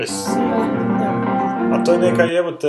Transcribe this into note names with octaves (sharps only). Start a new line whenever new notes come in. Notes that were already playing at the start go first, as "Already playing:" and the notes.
G2
G3 C4
G2
G3 C4
A#2
G3 C4
A#2
G3 C4
G3
A#3 F4
G3
A#3 F4
A#2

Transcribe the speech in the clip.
E, Ne, da, znam. A to je neka jebote...